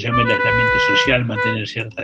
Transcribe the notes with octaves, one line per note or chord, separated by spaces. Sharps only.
D5
B4
B4
B4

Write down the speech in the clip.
llama el aislamiento social, mantener cierta